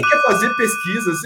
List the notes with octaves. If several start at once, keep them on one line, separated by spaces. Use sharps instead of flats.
D6 F#6 D#7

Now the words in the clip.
Ninguém quer fazer pesquisas.